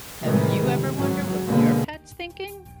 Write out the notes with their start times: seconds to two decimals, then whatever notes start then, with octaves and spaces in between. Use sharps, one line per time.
0.23 A2 C3 D#3 E3 G3 G#3
0.60 G1 C3
0.96 G#1 C#2 G#2 F#3
1.46 B2 D3 G#3 A#3 B3